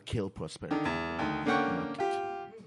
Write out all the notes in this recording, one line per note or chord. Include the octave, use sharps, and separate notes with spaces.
D3 D#3
E2
D2 D#3
D3 A#3 C#4 F#5 G5 C#6
F4 G4